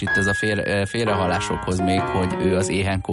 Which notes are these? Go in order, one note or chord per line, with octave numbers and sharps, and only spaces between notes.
G#6
G#2
F4
B1
F#3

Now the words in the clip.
itt ez a fél, félrehallásokhoz még, hogy ő az éhen